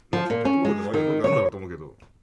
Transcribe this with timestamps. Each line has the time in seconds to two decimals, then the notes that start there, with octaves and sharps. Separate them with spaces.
0.13 F3
0.30 A#2
0.45 C#4
0.65 G#3
0.94 D#3
1.24 C#5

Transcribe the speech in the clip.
なんかペットボトルでもあるよ。なんかなんだろうと思うけど。